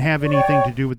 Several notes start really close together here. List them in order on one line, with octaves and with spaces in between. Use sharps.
D5 C#6 C#5 G5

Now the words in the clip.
have anything to do with